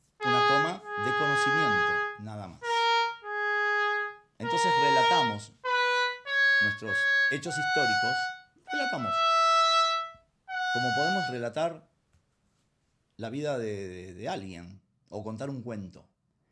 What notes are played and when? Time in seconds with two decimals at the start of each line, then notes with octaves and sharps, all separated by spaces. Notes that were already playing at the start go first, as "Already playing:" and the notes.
0.22 G#4
0.82 G#4
2.64 A#4
3.24 G#4
4.45 A#4
5.65 B4
6.27 C#5
6.87 C#5
7.48 F#5
8.69 F#5
8.99 E5
10.50 F#5